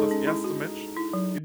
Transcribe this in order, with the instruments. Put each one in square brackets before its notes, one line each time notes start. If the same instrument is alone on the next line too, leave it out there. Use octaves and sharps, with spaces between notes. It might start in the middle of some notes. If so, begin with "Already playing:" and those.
Already playing: [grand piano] G#3 D#4 A4
[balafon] C#4
E4
F#4
E4
F#3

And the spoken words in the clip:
das erste Match in